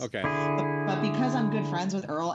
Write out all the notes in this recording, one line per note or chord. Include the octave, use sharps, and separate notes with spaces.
D3 E4 G#4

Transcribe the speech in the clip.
Okay. But but because I'm good friends with Earl